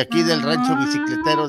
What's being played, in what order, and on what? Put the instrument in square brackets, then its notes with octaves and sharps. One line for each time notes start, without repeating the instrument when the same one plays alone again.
[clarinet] A#3
A#3
B3
C4
C#4
D4
D#4
E4